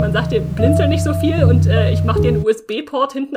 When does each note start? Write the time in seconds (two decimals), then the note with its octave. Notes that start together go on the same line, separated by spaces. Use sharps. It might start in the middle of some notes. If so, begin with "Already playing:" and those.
Already playing: D#2 C#3 E3 D#5
0.59 F#2 E3 E5
1.38 F#2 D#3
1.76 D#5
2.16 D#2 D#3 G#4